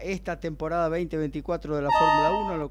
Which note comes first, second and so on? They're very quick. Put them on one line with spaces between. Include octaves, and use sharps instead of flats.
A#5 A5 D#5